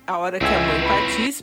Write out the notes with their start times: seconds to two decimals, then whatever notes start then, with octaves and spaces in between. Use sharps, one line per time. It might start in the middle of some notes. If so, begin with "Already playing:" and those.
0.41 C#2 C4 C#4 E4 E5 G#5 E6
0.82 B4 B5